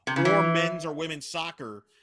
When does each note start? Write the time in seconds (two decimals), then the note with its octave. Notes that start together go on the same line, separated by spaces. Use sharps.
0.07 C3
0.16 C#3
0.25 E3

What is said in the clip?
or men's or women's soccer